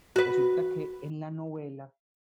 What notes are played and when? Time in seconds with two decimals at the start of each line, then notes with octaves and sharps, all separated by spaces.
0.16 F#4 B4